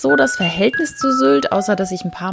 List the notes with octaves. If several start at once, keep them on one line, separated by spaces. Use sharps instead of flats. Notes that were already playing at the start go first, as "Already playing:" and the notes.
F#6
F7
G#6
E6
F#5